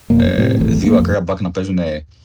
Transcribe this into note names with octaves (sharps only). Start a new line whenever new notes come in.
F1 F2 B2 A#3
F#2
A2 C3
D#1 G#1 E2 A3
G2 A#3
F2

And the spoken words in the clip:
ε, δύο ακραία μπακ να παίζουν